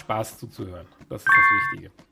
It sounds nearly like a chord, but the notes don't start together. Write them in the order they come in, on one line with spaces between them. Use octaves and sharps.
G6 C#6 A6 C7